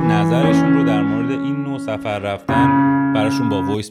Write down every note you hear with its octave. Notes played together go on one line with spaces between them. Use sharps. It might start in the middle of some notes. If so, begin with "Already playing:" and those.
Already playing: E3
C#4
C#3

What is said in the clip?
نظرشون رو در مورد این نوع سفر رفتن براشون با voice